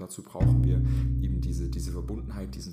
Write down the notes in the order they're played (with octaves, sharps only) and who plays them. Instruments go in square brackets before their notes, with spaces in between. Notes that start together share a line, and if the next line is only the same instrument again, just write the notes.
[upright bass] B1 C#3